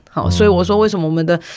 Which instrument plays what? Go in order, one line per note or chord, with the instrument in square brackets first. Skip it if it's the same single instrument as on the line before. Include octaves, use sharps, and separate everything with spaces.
[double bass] F2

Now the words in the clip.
好，所以我说为什么我们的